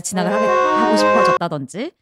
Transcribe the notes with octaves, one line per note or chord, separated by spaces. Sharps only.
G#3
C5
F#4
D#4
G#3
C5
F#4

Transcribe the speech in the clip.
진학을 하게 하고 싶어졌다든지